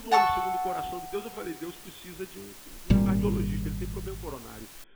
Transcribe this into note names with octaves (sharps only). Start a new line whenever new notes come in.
F#5 A5 C#6 E6
G#1 A#2 G3